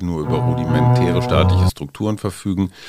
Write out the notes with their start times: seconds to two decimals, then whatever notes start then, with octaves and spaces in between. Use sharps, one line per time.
0.23 B2
0.67 B2
1.27 F#2